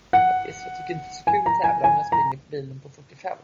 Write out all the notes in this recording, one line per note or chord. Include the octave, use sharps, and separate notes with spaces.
F#5
G#5
A#5
G#5
G#5
A#5